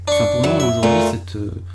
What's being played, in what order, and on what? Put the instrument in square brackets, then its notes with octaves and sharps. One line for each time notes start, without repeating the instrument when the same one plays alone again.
[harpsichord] D4 C#6
[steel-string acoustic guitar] F#3 E4
[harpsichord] E5
[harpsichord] A#2 [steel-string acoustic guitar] A3 F4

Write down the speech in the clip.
Enfin, pour moi, aujourd'hui, cette euh,